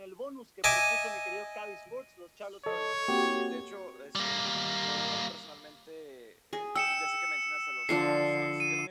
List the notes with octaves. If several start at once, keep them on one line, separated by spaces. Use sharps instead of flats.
D#5 E5 G#5 D6
A4 C#5 D#5
A#3 C4 F#4 G4
G3 A#3
G#4
G5 E6 C#7 E7
D3 F3 D4 C7
D#7